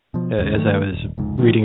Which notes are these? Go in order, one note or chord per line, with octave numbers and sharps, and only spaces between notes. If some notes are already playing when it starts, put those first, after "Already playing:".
B2 F3
D#2 G#2 C#3
D#3 F#3 A3
D#1
F1 C#2 G#2
A1 C3 D#3 F#3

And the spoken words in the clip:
as I was reading